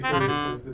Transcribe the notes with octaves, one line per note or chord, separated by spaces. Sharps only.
C4
F3
G3
D3